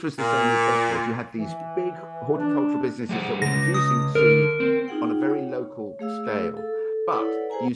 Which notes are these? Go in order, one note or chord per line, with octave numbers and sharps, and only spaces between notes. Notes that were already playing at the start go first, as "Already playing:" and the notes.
A#2
E3
D4
G3 G#4 F#5
C#3 G#3 A#6
D#6
D3 A#4
C4
D#4 F4 G#4 F#5 G5
C#5
A3 G#4 F5 E6
A4
E4 A4 B4 C#5 D5 F#5
G#4 C5 F#5 G#5 A#5